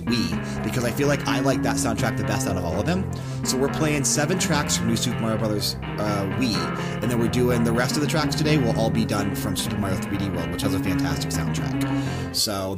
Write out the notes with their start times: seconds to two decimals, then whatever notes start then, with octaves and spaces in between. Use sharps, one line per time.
0.07 C3 A#3
0.32 C3 G#3
0.56 C2
0.79 C2
1.03 C#3 F3
1.27 C#3 C#4
1.51 D#2
1.75 D#2
1.99 C3 C4
2.23 C3
2.47 F2
2.71 F2
2.95 C3
3.19 C3
3.43 C2 A#3
3.67 C2
3.90 C3
4.15 C3
4.33 G#3
4.38 F2 G3
4.51 F3
4.62 F2 D#3
4.74 F3
4.87 C3
5.11 C3
5.35 C2
5.59 C2
5.82 C3 D#3
6.06 C3 F3
6.30 C2 G3
6.53 C2 G3
6.62 F3
6.78 C#3 F3
7.02 C#3 F3
7.11 G3
7.18 F3
7.26 D#2
7.50 D#2
7.68 G3
7.74 C#3 F3
7.91 A#3
7.98 C#3 G#3
8.06 A#3
8.22 D#2 C#4
8.33 C4
8.44 D#2 A#3
8.55 C4
8.70 C#3
8.94 C#3
9.18 C#2 C4
9.42 C#2
9.58 G3
9.66 A#2 G#3
9.82 G3
9.90 A#2
9.98 G#3
10.13 C2 F3
10.33 A#3
10.38 C2 C4
10.62 C#3 C#4
10.85 C#3 C#4
11.09 D#2 C4
11.34 D#2 C4
11.47 A#3
11.57 C3 C4
11.73 C#4
11.81 C3
11.90 C#4
12.05 F2 C4